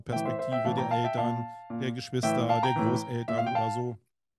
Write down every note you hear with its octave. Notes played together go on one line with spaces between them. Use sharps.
A2 E3 E5 G5
C5 E5
C5 E5
E5 G5
A2 E3 F5 A5
G5 A#5
F5 A5
E5 G5
A#2 F5 A5
A#2
A2 E3 E5 G5
F5 A5
G5 A#5
A2 E3
A#2 E5
F5
G5
F5 A5